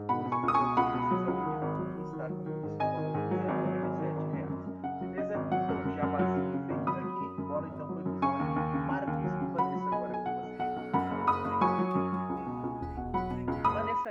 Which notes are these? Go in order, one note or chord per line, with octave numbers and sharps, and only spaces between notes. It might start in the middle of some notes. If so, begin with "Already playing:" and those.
Already playing: G#2
B2 F#5 B5
B2
G#5 C#6
C#2
D#6
G#5 C#6
B2
C#2 F#5 B5
B2
F#3
C#2
D#3
G#1
F#3
D#3
D#3
F#3
D#3
G#2
G#1 D#5 G#5
D#3
G#2
F#3
G#1
F#3
G#1
D#3
G#1
F#2
F#2
F#2
C#3 F#5
F#3
C#3 D#5
G#1
F#3 F#5
F#2
F#2
F#2
F#3
C#3
C#3
G#1
F#3 B5 D#6
F#3
F#2
F#2
G#1
G#1
F#3
F#2
C#3 G#5 C#6
D#2
D#2
C#3
C#3
D#2
F#3
C#3
F#3 F#5 B5
F#3
B1 D#5 G#5
B1 G#5
B1 F#5
B1
B1 F#5
B1
F#2 F#5 B5
F#1
F#1 B5 D#6
F#1
F#3 G#5 C#6
F#3
F#2
F#3
C#2
B2
C#2
C#2
B2 F#5
F#3 F#5 B5
B2
C#2
F#1 B5 D#6